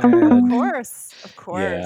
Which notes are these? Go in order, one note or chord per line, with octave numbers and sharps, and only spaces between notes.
B3
F4
D#4
B3